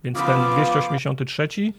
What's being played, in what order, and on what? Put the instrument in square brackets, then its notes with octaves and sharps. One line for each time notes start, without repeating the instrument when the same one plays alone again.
[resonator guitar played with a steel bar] C#3 F3 B4 [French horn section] B3 F4 [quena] D6